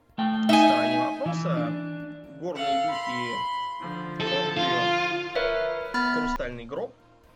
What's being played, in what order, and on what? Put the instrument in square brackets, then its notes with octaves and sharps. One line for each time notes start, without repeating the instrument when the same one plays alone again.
[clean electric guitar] A3 G5
[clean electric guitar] D#4 D#5 [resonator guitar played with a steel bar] E5 G#5
[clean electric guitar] E3
D4
[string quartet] A4 F5 F#5
B5 C6
D3 F3
[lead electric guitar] A4
F4
[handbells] A#4 B4 C#5 E5
B3 B5 F6 A6